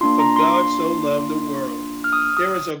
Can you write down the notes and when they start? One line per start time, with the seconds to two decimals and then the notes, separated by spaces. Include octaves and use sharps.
0.01 A#3 D4 F4 C6
0.19 A#5
0.36 C6
0.54 C6
2.04 F6
2.13 D#6
2.37 D#6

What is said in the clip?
for God so loved the world. There is a